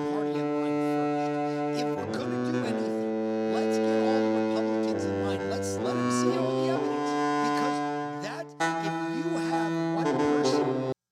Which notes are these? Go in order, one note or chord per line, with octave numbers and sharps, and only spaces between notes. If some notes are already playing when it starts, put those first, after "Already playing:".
Already playing: D3
D3
G2
A2
B2
B2
A2
G2
G2
A2
B2
B2
C3
D3
E3
E3
E3
E3
D3
C3
D3
C3
D3
C3